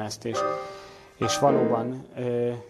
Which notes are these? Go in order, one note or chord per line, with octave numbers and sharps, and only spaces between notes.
G4 C5 D5 D#6
D5 G5 D#6
E3 A3 A#3 C4 D#4